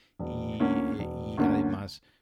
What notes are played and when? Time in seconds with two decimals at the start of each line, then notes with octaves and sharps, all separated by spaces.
0.19 E1
0.59 D2 D3 A#3 C#4
0.99 E1
1.38 D2 D3 A#3 C#4